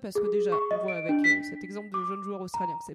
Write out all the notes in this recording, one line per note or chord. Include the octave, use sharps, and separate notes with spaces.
G#4
C#6
D#5
D7
D4
B6
D6
A#5